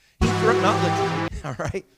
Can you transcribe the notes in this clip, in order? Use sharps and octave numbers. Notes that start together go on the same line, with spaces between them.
G#2 E3 F#4
G4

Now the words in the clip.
He throw not literally, all right.